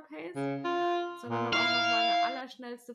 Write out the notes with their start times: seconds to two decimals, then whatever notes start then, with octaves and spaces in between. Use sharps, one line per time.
0.36 C#3
0.64 F4
1.29 A#2
1.53 E4 F5